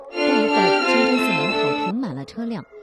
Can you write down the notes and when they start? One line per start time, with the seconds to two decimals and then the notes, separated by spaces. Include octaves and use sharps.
0.14 D4 F4 A4 F6
0.47 D4 G4 F6
0.81 C4 F4 A4
1.14 A3 C4 F4 E6
1.48 A3 D4 A4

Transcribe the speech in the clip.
不一会儿，清真寺门口停满了车辆，